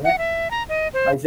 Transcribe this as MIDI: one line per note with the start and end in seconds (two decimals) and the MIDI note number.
0.04 0.16 78
0.18 0.51 76
0.51 0.63 82
0.69 0.88 75
0.94 1.11 72